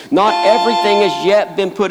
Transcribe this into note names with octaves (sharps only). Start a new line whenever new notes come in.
F4 A5